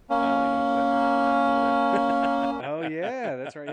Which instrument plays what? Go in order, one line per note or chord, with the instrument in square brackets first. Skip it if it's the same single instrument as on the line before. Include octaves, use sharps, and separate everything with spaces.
[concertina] A#3 C#4